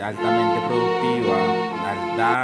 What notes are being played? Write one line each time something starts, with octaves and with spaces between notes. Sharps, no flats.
A2 F3 A3 F4 A4
F#4 A#4
F#4 A#4
F4 A4